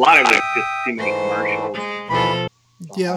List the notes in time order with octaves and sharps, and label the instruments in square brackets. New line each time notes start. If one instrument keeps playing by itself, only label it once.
[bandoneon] E5 G5 D#6
[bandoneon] G#2 E3 A3 [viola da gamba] C5
[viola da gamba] G#3
[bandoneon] D#2 E3 B5 [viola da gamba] B2 F3 A4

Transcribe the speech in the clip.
lot of it's just too many commercials. Yeah.